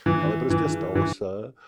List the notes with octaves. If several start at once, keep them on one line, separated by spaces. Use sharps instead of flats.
E3
E3
E3